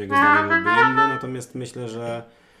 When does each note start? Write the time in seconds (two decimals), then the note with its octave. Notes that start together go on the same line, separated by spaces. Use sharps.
0.12 C#4
0.22 D4
0.34 D#4
0.50 E4
0.66 F4
0.76 A#4
0.81 A4
0.96 A4